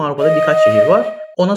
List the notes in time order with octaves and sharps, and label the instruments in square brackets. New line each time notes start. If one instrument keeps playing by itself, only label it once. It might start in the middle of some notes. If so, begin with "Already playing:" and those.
[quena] D#5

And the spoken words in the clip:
Avrupa'da birkaç şehir var. Ona